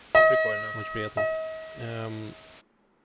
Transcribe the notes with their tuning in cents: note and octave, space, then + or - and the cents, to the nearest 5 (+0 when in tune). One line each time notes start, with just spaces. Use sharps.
D#5 +35
D#5 +40